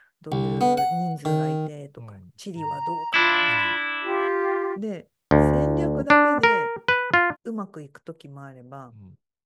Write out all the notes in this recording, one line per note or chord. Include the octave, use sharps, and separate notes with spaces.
C2
B3
F#5
D#3
A#5
D4 E4 F4 B5
F4 G4
D2
D4
A#4
B4
F4